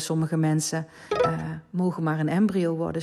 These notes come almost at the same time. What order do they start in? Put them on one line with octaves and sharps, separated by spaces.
G#4 D#5 B4 E5